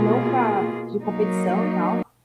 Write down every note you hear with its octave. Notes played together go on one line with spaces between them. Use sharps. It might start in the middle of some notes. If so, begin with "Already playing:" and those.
Already playing: B2 A#3 F4 G#4
F#3 A#3 D#4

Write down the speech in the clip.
não para de competição e tal.